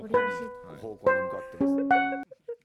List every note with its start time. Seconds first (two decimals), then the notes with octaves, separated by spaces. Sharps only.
0.14 B4
1.07 C5
1.61 C#4
1.91 F#5